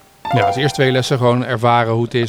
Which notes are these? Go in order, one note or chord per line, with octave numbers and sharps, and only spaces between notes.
A5
F5
B4
F5
G5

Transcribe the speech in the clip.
Ja, dus eerst twee lessen gewoon ervaren hoe het is.